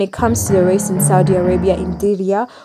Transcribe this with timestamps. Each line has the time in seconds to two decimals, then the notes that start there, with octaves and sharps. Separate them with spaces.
0.21 F2 G#2
0.48 C#3 F3 G3 G#3
0.95 D3 G3 G#3
1.26 G1 C#2 G2
1.44 D#2 F3 A#3